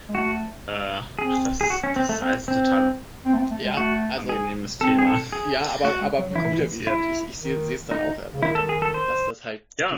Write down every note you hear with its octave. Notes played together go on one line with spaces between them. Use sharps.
G#3
A3 F#4
C4 G#4
G#4
F#4
C#4
C4
A3
C4
C4
C4
A3
C4
A3
G#3
A3 F#4
G#4
C4 A4
G#4
A4
G#4
A3 F#4
G#3
F#3
F#3
E3 E4
E4
D#3
D#4
C#3
D#3 E4
A4
G#4
A4
C5